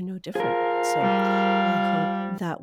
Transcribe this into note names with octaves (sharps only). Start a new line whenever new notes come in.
F3 G#4 A#4 F5
G3